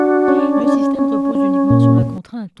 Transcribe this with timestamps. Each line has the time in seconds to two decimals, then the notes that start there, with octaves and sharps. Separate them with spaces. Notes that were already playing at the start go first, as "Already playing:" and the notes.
Already playing: D4 F#4
0.28 C#4
0.64 C#4
0.99 C#4
1.35 C#4
1.70 A#2